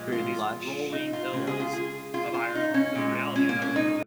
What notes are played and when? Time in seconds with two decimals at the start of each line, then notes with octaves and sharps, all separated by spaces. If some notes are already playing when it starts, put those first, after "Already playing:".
Already playing: A#2 F3 G#3
0.12 F4
0.92 D#4
1.13 F4
1.33 C#3 G#3
1.47 G#4
1.60 F4
1.73 G#4
2.14 F4
2.34 F4
2.55 D#4
2.74 C#4
2.95 A#2 G#3
3.36 C#4
3.49 A#3
3.62 C#4
3.76 D#4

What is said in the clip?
Very and these lush. rolling hills of Ireland. But the reality is I remember the